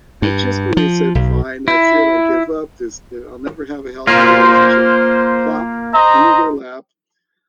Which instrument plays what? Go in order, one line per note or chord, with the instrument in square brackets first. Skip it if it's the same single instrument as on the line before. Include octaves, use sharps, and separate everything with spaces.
[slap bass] G2
F3
B1
[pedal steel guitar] E4
[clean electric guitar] A#3 F4 [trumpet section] C5
[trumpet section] C5 D#5 A#5